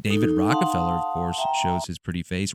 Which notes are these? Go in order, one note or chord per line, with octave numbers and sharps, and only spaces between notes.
D#4 A4
F5 F#5 A5 C6 D#6
E5 G5 A#5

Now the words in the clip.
David Rockefeller, of course, shows his pretty face.